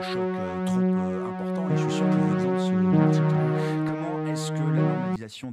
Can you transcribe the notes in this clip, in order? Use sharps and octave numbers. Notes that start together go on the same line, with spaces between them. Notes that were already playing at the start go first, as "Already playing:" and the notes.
Already playing: F#3
F#3
D#3
F#3
F#3
D#3
D#3
F#3